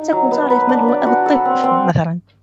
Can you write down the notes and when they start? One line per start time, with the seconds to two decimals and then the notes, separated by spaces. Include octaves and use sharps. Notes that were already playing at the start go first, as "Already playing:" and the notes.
Already playing: D#4
0.13 F#3
0.31 B3
0.50 B4
0.69 D4
0.88 D5
1.06 F#4
1.26 A4
1.45 C4
1.63 C4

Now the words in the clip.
تكن تعرف من هو أب الطفل مثلا.